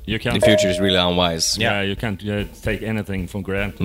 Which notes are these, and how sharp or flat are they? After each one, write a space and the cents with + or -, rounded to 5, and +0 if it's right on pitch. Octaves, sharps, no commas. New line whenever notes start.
D#5 -20